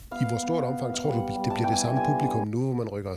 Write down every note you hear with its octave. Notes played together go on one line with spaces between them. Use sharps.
B3 F5
B3
B2
F5
G3 F#5
G3
A5
E3 G5
G#5
D3 G#5
D3